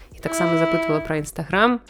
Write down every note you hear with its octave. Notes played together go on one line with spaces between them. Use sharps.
E4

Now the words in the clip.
і таксама запытвала пра нстаграм.